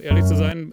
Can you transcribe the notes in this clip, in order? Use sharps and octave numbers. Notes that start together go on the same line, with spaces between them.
F#2